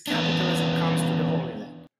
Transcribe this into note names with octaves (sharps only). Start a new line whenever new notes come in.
E3 B3 C#4 D4